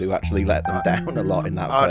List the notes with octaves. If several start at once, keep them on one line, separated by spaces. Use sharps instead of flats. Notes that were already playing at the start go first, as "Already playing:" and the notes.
E2
G5
F3
D#3